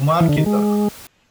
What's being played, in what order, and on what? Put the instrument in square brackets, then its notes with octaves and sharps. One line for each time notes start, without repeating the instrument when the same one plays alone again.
[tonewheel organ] E3
D3
D#3
G#3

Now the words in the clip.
market ах,